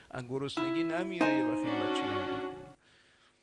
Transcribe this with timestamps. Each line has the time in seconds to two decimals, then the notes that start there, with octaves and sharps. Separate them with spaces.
0.57 E4
1.21 D#4 C5 G#5
1.63 C#4 D4 F#4